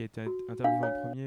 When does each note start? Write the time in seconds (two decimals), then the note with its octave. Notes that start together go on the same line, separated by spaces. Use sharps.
0.26 F#4
0.64 D4 F5
0.83 C#5